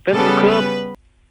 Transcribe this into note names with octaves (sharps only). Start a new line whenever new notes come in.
C#3 G3 B3 A4
B4